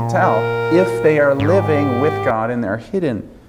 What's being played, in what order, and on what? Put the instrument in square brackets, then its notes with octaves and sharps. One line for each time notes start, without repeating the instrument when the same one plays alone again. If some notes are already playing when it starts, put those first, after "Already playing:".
Already playing: [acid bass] A#2
[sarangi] A#4
[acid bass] G#2 [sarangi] G4